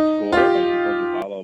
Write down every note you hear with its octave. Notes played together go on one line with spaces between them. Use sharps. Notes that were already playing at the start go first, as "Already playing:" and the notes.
Already playing: D#4
F4
G4